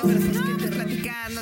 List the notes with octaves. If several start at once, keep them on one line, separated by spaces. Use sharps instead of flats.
E3 G3 A3 F4